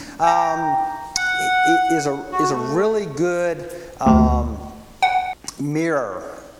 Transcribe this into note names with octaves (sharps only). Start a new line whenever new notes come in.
G5 A#5
F#5
F#4
A3
D2
F#5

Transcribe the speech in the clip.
Um, is a, is a really good um, mirror.